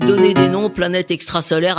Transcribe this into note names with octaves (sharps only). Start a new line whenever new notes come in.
B2
F#3
C#3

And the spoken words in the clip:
donner des noms planètes extrasolaires